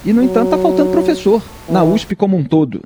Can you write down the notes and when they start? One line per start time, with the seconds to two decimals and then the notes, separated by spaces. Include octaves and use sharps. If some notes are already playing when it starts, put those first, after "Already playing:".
0.20 F#3
1.68 E3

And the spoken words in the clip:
E, no entanto, está faltando professor na USP como um todo.